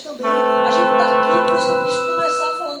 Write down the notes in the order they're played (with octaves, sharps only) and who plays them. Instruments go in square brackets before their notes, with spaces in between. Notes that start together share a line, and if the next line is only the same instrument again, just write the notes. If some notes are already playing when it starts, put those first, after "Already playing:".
[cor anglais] A3 [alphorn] C4 [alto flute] B4 [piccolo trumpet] E6